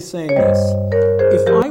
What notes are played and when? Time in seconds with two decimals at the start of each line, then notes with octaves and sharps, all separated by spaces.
0.29 C#5
0.36 G2 G3 C5 D#5
0.92 A#4 C#5
1.19 G#4 C5
1.47 F3 G4 A#4